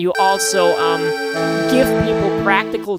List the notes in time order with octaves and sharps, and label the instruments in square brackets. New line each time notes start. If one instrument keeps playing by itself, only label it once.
[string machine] C#4 [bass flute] A4 [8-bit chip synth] G5
[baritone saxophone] E3 [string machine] A3 E4 [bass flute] A4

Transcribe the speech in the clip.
you also um, give people practical